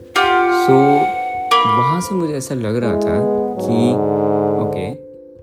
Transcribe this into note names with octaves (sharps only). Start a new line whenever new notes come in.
F4 G4 F#5
A#3 B5
G#3 E4
B3
G#2 F#3
D3